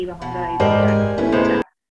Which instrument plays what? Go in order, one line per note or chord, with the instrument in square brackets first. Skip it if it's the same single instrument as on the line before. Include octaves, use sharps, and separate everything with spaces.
[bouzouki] B2
[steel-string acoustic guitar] G#2 [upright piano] G4 [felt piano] A#4 C5 D#5 [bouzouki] D5
[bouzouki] G#5
[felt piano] A3 B3 C#4 [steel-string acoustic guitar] E4
[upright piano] C#2 C5 [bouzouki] G#3